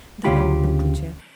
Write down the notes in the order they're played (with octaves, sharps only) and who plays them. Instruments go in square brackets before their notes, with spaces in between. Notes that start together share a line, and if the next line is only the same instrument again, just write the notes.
[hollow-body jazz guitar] D2 C#3 C#4 F4 G4 B5